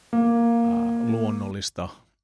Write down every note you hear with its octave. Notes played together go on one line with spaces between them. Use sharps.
A#3